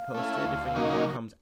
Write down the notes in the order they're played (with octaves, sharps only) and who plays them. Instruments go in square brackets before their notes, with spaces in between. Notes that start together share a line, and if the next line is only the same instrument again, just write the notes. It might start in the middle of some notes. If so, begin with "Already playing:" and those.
Already playing: [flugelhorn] F5
[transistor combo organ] A3 C#4 E4
D2
C#3 F#3 A#3 D#4